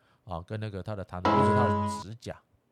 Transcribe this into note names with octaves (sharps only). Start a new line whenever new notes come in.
G2 G#3 C#4 E4 G#4 B5